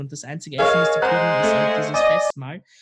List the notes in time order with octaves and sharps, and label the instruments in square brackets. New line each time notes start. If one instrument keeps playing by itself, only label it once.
[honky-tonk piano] G#4 C#5 F6 [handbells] A#4 D#5 C#6 [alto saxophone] F5
[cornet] G#3 [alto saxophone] C5 [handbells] F#5 A#5 [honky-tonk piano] F#6
[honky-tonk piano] A3
[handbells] D5 G#5 [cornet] D#5 [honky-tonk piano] D6